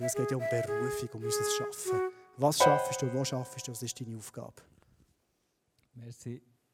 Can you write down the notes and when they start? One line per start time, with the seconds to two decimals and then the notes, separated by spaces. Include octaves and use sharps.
0.01 E5
0.14 G#4
0.40 E5
0.68 G#4
1.22 G#4
1.85 F#4
2.60 C5 C#5 D#5 F#5 G5 B5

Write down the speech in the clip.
Und es geht ja um Berufung, um unser Schaffen. Was schaffst du, wo schaffst du, was ist deine Aufgabe? Merci.